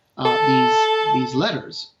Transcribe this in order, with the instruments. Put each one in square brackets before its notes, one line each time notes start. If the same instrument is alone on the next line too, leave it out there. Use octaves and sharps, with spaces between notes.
[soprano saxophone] A4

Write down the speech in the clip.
uh, these these letters.